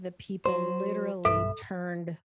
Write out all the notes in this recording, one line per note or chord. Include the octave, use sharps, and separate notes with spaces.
F#3 C5
B1 G2 A4 E5